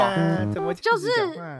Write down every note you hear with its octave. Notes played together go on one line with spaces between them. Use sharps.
E3
G#2
G4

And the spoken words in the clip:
呀，怎么就是